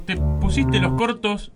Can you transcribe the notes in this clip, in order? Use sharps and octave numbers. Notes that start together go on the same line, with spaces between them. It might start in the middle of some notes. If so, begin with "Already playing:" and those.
D2
C3